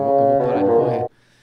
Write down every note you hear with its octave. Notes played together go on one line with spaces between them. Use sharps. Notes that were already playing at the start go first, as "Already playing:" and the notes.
Already playing: C#3
B2
G2
A#2
B2